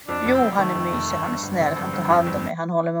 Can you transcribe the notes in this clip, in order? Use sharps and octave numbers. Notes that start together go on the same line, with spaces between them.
F2 D4
F1
C4
F1
G3
D#3 A3
F2
F1
G2
G1
G1
D3 C4
G2
G1
F2
G1